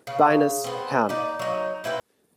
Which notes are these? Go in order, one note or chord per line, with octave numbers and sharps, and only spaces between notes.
C#3
B3 C4
D#4 D5
F#3 D#4
C4 E4 B4 G5